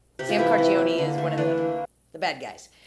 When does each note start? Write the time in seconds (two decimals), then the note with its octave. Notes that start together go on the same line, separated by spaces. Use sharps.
0.19 C3 G4
0.29 F4
0.38 E3 A3 E4
0.58 E3
0.78 A#3
0.98 D3
1.18 A3
1.38 E3 D4
1.58 A#3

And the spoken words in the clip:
Sam Carcione is one of the, the bad guys.